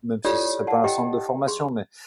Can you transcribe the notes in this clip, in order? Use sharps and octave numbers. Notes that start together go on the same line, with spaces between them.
E4 F4 G4 A4 C#5 D5
F#5 A5
G4 D#5 G5
G#4 C6